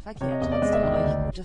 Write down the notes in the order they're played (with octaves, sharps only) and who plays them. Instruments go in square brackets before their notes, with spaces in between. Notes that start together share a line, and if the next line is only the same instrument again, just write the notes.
[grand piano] C3 C#5
D#5
E2 D#5
D5
G#3 D#5
E5
D#3 D#5
D5
D2